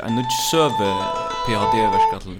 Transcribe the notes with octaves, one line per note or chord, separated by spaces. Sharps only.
A5
A5
A5
A5
A5
B4
E5
E5
B4
E5
A4
A4
A4